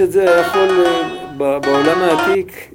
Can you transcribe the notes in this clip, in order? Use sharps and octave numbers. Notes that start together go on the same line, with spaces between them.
F4
F#4
G#4
F#4
F#4
F#4
G#4
F#4
D#4
F4